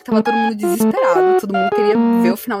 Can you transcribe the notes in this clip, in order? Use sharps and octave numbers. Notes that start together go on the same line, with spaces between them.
A3
G#5
F4
A3
C5
F#4
F5
G#4
A#3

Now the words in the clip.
que tava todo mundo desesperado, todo mundo queria ver o final